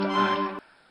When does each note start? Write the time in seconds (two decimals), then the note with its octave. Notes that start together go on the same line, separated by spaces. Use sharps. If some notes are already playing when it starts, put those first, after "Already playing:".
Already playing: G3 D4
0.11 C6